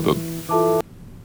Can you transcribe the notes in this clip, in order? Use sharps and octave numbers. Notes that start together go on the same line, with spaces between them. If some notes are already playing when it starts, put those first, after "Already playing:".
Already playing: E3
E3 F4 A4 E5 A5 D6